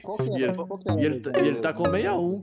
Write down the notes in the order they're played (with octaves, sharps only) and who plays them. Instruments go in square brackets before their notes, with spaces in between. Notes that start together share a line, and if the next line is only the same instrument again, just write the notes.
[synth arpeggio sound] C3
F#3
G#2
F4 F#4 C#5
F#2 C#5 D#6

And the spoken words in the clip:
Qual que E era, ele- qual que era E a ele, e ele tá com Não 61, lembro.